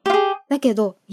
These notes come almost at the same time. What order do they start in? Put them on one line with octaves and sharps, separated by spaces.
G4 F4 G#4